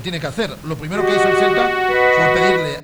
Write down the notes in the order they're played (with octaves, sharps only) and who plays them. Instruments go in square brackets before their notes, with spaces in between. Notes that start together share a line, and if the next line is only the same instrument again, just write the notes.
[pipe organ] F#4 [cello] G4 D#5
[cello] B4 D#5